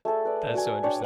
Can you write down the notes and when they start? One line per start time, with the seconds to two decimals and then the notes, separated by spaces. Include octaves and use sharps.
0.05 A3 G#4 A4 E5
0.25 B4 D5
0.54 F#4 G#5
0.83 D4 C#5 G5